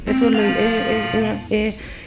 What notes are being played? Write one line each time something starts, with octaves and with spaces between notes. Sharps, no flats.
C4
F5 A5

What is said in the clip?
Eso es, lo- es- es una- es-